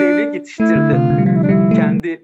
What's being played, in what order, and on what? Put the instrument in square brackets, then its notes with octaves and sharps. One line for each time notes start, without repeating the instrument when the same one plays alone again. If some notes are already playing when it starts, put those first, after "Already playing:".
Already playing: [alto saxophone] D4
[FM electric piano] A3 [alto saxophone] E4
[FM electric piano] D3
[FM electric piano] C3 [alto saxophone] F4
[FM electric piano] D3
G3
[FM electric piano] F3 [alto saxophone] F4
[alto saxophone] E4
D4
[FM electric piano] G3 [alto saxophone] E4
[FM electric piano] A3